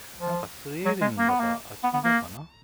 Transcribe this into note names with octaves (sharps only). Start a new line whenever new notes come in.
F3
F#3
G#3
A#3
B3
A#3
B3
B3
A#3